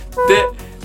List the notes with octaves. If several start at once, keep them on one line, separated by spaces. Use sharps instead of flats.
B4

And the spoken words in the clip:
って